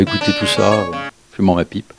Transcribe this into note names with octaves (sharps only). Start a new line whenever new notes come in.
E4
D4
G#3
C#4
C#5
C#3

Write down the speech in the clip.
écouter tout ça fumant ma pipe.